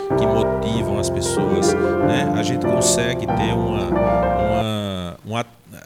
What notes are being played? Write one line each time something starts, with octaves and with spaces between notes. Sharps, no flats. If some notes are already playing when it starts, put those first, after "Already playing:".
Already playing: G4
C2 C3 G3
A#4
F2 C3 F3
A#4
F2 D3 G3 G4
G4
F4
G4
C5
G2 D3 F3 F5
D2 C3 F3 D5
C2 A#2 F3 G5
C2 A#2 F3 D5
F5
C5
F5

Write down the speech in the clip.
que motivam as pessoas. Né? A gente consegue ter uma, uma, uma,